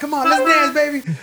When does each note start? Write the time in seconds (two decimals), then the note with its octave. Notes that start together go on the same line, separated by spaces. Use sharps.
0.25 E4
0.31 G5
0.38 C5
0.45 E4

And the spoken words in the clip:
Come on, let's dance, baby.